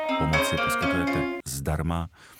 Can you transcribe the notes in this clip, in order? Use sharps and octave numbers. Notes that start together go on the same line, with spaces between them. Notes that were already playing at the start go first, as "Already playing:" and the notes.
Already playing: D#4
C4
C#4 C5
A#3
C#4
F4